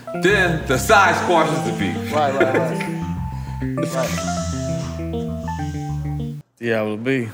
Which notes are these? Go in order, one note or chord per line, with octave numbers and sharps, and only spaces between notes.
E5
F3 F5
C2
C2
C2
G2
G2
A3
A3
E3 G5
E3
A3
G2
A#3
A2
G3
A2
G5
E3 A5
G3
E3
F2
C2
C2
C2
C3
E3 D5
E3
D5
F2
E5
F2 F5
E2 E5
C3
E3
E2
E3
A#3
E2
E2 A5
D3 G5
D3
D2
D3
A#3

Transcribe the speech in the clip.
Then the side squashes the beef. Right. Right. Right. right. Diablo B.